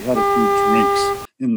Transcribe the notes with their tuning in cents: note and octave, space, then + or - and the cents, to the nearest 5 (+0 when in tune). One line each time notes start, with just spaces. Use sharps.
G4 +35